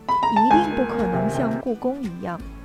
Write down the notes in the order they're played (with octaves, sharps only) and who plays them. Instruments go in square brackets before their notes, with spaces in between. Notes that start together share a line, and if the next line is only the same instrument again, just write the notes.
[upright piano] B5
A#5
A5
C#2 G#5
A#3
A#3
C3
C3